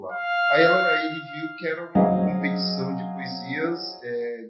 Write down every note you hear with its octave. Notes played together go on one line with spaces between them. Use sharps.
F5
F#3 C4 G#4 D#5 F5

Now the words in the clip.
lá. Aí, ela, aí ele viu que era uma competição de poesias é,